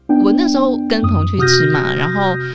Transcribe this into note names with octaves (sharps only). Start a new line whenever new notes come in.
B3 D4 G5
F#2 D#6
C3 F#4 D#6 F6 G6 A#6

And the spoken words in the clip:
我那时候跟朋友去吃嘛，然后